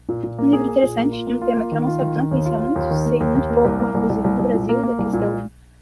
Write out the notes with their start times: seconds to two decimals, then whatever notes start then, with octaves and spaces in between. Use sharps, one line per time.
0.09 A#2
0.23 A#2
0.38 A#3
0.53 G#4
0.68 G#4
0.83 A#2
0.97 A#3
1.12 F4
1.27 A#3
1.42 F4
1.57 A#3
1.72 D#3
1.87 F4
2.02 D#3
2.16 D#3
2.31 D#2
2.45 F4
2.60 F4
2.76 D#2
2.91 D#3
3.05 A#3
3.20 D#2
3.35 D#2
3.50 A#3
3.65 C2
3.80 A#3
3.94 C2
4.09 C2
4.24 C2
4.39 C2
4.54 A#2
4.69 A#3
4.83 A#3
4.98 C2
5.13 A#2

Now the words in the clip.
Um livro interessante, de um tema que eu não, sabia, não conhecia muito, sei muito pouco, inclusive no Brasil, da questão